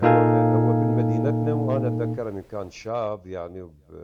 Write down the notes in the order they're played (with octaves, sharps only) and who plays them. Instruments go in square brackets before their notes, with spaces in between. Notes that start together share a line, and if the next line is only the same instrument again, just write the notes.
[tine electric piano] A#2 A#3 D#4 A4 F5 G#5